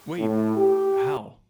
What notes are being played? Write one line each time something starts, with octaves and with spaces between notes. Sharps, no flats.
A2
G4